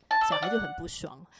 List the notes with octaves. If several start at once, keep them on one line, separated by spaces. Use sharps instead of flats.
A5
A4
D5
F#5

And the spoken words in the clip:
小孩就很不爽。